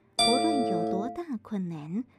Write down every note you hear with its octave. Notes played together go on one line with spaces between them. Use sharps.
A2 F5 D6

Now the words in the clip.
不论有多大困难，